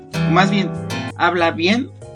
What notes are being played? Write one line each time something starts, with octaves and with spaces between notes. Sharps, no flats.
E2 E3 G3
A#2 A3 C4 F4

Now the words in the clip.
O más bien, habla bien